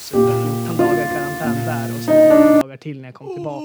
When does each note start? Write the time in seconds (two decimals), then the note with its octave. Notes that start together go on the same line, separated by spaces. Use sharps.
0.13 A#2 G4
0.79 F4
1.44 A#2
2.08 D#4
2.30 D4